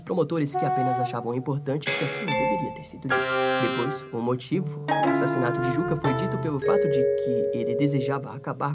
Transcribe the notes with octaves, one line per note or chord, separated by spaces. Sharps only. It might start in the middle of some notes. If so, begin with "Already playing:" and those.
F#4
G#4 B4 C#5
A3 C5 A5
C3 C4 G4 F6 G#6
D3
D#4 G#5
C#4 E4 F4
C3 E4 A4
G#4 A#4 C#5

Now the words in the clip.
promotores que apenas achavam importante que aquilo deveria ter sido dito. Depois, o motivo do assassinato de Juca foi dito pelo fato de que ele desejava acabar